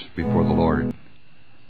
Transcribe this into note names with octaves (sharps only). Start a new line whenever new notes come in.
B2 G#3 B3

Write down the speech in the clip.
before the Lord.